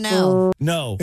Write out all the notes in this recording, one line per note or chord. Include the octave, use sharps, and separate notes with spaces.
F#3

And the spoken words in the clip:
know? no,